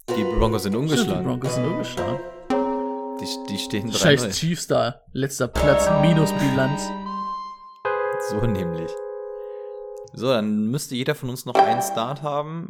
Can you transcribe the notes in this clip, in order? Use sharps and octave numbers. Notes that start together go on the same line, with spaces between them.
F4 F#4 A#4 B4 F#5
D#3
F#4
B2 E3 B4 D#5
F3 E4 C5 A#5
C4 G#4 C#5 A#5
C2 G#3 D4 D#4 C#5 E5 A#5
G3 G5 A#5 B5
C6
G#4 B4 C5 G#5
G3 E4 G5